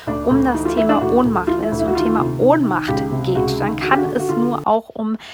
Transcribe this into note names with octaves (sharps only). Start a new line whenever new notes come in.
D2 D4
D2
E3 D#4
F4
E3 E4
D4
D2 F#4
D2
E3 F4
E4
D2
E4
F#4
D#3 F4
C3
D#3
D#3
C#2 G4
C3
C#2 F#4
D#3
D3 F#4
G4
F#4
D3
F#4
D3 F4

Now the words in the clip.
um das Thema Ohnmacht. Wenn es um Thema Ohnmacht geht, dann kann es nur auch um